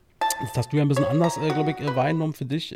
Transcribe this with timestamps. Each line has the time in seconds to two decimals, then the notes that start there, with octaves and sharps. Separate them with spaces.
0.21 A5
0.96 C#5
1.24 A#5
1.50 F#4
1.87 B4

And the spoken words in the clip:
Das hast du ja ein bisschen anders, äh, glaube ich, äh, wahrgenommen für dich.